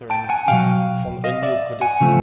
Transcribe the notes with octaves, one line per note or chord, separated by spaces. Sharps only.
G5 A5
G5
F#5 G#5
B1 B2 F#3 F5 G5
D#5 F5
D5 E5
F#5 G#5
C#3 F3 A3 C4